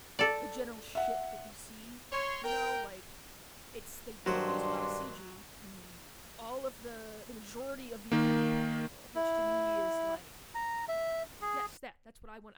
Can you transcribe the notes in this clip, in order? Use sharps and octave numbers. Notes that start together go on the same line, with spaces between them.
A4 D5
E5 F#5
C#5 C6
A#4 G5
G2 D#3 F#3 D4 C5 C6
D#3 A#3
E4
A#5
E5
G#4